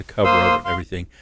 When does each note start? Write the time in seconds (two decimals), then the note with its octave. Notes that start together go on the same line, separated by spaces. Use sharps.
0.24 A#3 C5 F5 C6 D#6 E6
0.65 F5 C6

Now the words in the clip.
a cover over it and everything.